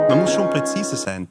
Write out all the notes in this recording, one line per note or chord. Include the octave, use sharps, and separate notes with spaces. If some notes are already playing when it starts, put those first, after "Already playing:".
Already playing: D#3 G#3 B3 D#4
C#4 F4
C#4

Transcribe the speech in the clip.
Man muss schon präzise sein.